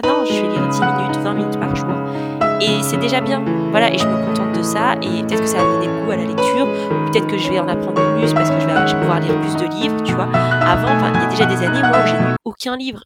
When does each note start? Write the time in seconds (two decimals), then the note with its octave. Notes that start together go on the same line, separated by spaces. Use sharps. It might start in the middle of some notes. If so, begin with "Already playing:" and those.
0.03 D#4 B4 B5
0.30 G#3
0.56 C#3
0.82 C#3 F#5 F#6
1.09 D#4
1.36 G#3
1.62 C#3
1.89 C#3
2.15 D#4
2.41 G#3 E5 E6
2.67 C#3
2.94 C#3
3.21 A3
3.46 E3
3.74 C#4
3.99 A2 D#5 D#6
4.27 A3
4.53 E3
4.79 C#4
5.06 A2
5.32 A3
5.58 E3 C#5 C#6
5.86 C#4
6.12 A2
6.38 C#4 B4 B5
6.64 G#3
6.91 D#3
7.17 D#3
7.44 C#4
7.70 G#3
7.96 D#3 C#5 C#6
8.22 D#3
8.36 E5 E6
8.49 C#4
8.76 G#3 F#5 F#6
9.02 D#3
9.29 D#3
9.55 D#4
9.81 A3
10.08 B2
10.34 B2 E5 E6
10.51 F#6
10.61 D#4 E5 E6
10.87 A3 G#5 G#6
11.14 B2 G#5 G#6
11.40 B2 F#5 F#6
11.67 D#4 F#6
11.76 G#6
11.83 F#5 F#6
11.93 A3 E5 E6
12.20 B2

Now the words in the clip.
Non, je vais lire 10 minutes, 20 minutes par jour. Et c'est déjà bien. Voilà, et je me contente de ça. Et peut-être que ça va me donner le goût à la lecture, ou peut-être que je vais en apprendre plus parce que je vais, pouvoir lire plus de livres, tu vois. Avant, il y a déjà des années, moi, où j'ai lu aucun livre.